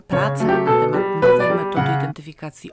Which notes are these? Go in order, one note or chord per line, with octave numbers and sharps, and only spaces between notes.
C#3 C#5
F#3 A3
G4
B2 A4
G3
B2 B4
D5
G3
C#3 F#5